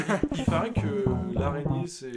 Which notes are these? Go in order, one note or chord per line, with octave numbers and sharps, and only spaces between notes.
D4
C#4
C4
F#2 C#3 A3 B3
G#2 G3 A3
E2 B2 F#3 G#3
F2 D3 E3 F#3
D3
D#3
C3 D#3 F3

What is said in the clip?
il paraît que l'araignée, c'est.